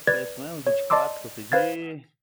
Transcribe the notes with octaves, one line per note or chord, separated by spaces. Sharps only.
B4 D5 G#6 A6
C#5
D5 D#5 A5 C6 D6 E6
B4 C5 F5 G#6 A6